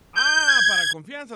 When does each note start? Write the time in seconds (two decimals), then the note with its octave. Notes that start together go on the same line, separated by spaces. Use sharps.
0.16 G6
0.48 G#6